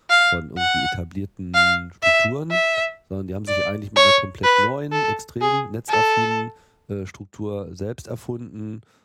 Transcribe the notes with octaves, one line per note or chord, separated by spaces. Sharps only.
F5
F#5
F5
E5
E5
D5
C#5
B4
A4
G#4
A4